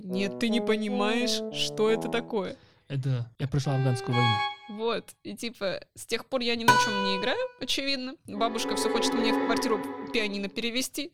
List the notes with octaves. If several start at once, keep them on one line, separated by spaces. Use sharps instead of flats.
B2
G#3
B3
A3
D3
E2
G4
G#5 C#6
B4
C4 C#4 F#4 G#4 A4 B4